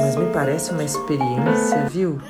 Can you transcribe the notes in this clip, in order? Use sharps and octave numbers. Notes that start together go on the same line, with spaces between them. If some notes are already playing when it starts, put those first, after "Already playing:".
Already playing: G#3 A#3 E5
A4
C5
C5
G4
G#5
A#3
A3 B3 C5
F5